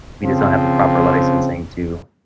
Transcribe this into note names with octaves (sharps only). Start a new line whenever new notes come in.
C#3 F3 C4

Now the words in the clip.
we just don't have the proper licensing to